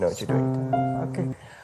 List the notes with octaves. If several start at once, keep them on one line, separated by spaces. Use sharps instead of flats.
C3
C3 F5
C3